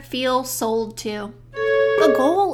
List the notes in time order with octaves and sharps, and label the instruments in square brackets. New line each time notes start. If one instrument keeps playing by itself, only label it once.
[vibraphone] A4 [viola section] C#5
[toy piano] G#4 D#5